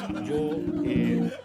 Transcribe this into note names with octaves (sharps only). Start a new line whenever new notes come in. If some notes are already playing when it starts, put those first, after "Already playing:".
Already playing: G3
A#3 D#4
F3 D4
F4
A3 D#4
D4
C4
F3 A#3
C4